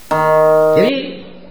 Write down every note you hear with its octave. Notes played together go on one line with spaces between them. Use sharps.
D#3